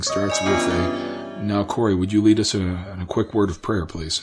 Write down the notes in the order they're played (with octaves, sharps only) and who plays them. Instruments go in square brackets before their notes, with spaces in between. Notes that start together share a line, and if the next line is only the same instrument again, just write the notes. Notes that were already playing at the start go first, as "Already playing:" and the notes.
[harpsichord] C#5 D#5
[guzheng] G3 E4 [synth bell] D5 G#5 D#6
[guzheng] C#3 E3 G3 [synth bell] B3 D4 F4
[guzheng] G2 [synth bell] E5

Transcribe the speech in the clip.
starts with a now, Corey, would you lead us in a, in a quick word of prayer, please?